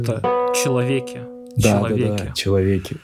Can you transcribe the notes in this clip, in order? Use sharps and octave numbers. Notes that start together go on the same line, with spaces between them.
B3 C#5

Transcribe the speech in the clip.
Это человеки. Да, человеки. да, да, человеки.